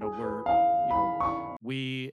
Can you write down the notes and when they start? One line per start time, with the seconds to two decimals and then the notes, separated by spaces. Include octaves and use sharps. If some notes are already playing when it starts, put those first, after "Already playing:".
0.01 G#4
0.23 B4
0.46 F5
0.90 B5
1.20 C#6